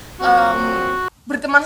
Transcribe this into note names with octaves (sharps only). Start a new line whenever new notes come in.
A#2 F#3 C4 F#4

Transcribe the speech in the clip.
em, berteman